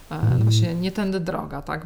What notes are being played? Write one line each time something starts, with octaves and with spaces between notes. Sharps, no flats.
A2
B2
A2